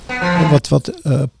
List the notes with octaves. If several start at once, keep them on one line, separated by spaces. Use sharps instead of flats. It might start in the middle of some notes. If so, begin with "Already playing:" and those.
B3
F3
E3